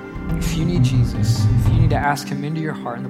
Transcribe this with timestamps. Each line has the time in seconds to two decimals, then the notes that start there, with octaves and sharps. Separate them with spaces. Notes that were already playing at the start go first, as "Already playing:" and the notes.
0.15 F#3
0.29 E3
0.44 D#3
0.60 C#3
0.75 B2
0.94 A#2
1.15 G#2
1.35 G#2
1.50 B2
1.65 G#2
1.73 A#2